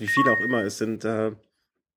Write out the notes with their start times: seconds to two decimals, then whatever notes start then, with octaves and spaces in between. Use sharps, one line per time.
0.08 A#6
0.17 C#6
0.26 A#6